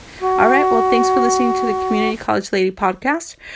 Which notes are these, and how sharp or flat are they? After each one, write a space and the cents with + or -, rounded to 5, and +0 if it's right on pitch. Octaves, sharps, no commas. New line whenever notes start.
F#4 +20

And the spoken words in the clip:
All right, well, thanks for listening to the Community College Lady podcast,